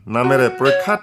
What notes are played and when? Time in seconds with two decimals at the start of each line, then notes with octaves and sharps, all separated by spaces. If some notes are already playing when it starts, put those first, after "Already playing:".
0.24 F#4
0.66 C#5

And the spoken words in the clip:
নামেৰে প্ৰখ্যাত